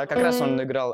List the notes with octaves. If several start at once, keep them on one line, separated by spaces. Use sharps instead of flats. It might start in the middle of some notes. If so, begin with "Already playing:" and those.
B3